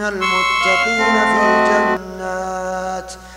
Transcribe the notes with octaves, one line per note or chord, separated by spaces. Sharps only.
C6 C#6 E6
F5
A3 C4
F#4 D#5